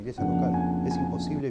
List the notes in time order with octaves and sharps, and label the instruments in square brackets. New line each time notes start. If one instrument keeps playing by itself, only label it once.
[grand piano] F2 C#3 F3 A#3 D4 F#5
G#5
G#5